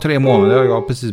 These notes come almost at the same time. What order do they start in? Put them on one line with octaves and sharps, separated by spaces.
G#4 G4 G#5